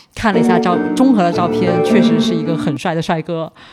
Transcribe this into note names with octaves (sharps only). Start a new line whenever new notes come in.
A#3 F#4 A4 A#4 D5 F#5
F#3 D4 D#4
D2 A#2 G3 D4 A4 A5
F#4 A4 C5 D5 F5 G5
D#3 G3 A3 A#3 C#4 A4
D4